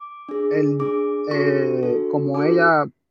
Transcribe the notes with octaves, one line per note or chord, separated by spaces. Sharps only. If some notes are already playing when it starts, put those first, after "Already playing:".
Already playing: D6
D4 G#4
D4 G#4 D6
D4 F#4 A4 C#6
D4 F#4 A4
D4 F#4 A4 D6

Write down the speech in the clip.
el, eh, como ella